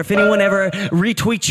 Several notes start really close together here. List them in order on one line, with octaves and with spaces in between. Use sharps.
D5 F6 D#5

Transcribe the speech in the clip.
if anyone ever retweets